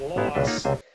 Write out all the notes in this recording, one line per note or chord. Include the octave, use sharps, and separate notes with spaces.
A1 G#2 B3 E4 F5
C#2 B2 D4 B4 E5 G5
A#3 D#4 F4 A4 C#5 F#5
C#2 C3 C5 G#5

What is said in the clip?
loss,